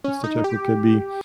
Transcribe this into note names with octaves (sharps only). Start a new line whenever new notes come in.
C#4
D#4
G4